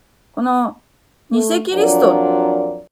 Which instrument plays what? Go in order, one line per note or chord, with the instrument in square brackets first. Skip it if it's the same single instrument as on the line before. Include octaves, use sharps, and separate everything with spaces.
[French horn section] A3
F2 F#3 D4 F4 A#4 D5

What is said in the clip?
この偽キリストっ